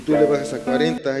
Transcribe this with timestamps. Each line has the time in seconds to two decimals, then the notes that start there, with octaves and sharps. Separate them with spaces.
0.11 A3 E4 B4 D5 F5
0.67 B3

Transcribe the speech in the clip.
tú le bajas a 40